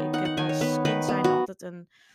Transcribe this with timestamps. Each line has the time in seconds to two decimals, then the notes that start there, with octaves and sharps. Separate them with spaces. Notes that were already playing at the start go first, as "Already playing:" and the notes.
Already playing: D#3 B3 C#5 D#5
0.13 D#4 F#5
0.25 F#5
0.37 D#3 G#5
0.49 C#5
0.61 B3 B4
0.85 D#3 B4
1.09 B3
1.24 F#4